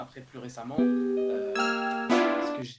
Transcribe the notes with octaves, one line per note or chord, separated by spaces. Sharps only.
B3 G4 G#4
D#5
A#3 G5 E6 F6 G#6
B3 D4 E4 F4 C6 F6